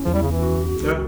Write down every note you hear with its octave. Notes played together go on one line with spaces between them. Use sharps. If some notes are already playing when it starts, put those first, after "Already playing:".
F3
G3
C#3
E3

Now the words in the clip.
Yeah.